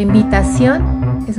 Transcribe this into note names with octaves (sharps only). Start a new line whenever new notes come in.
B2 C4
C2
B2
C2
B2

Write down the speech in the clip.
invitación es